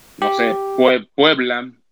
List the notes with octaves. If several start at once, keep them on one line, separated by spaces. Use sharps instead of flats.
G4